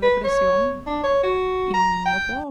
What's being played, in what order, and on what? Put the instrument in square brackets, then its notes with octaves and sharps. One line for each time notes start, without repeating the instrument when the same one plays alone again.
[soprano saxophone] B4
C#5
D4
C#5
F#4
A#5
G5